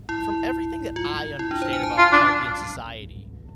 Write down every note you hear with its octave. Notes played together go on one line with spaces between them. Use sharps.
E4
F4
E4
D4
C5
G#5
A5
F4
D4